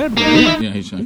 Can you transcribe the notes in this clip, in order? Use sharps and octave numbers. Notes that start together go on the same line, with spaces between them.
A#3 D#4
B3
E4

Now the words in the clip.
federal, Yeah, yeah. yeah, he's okay.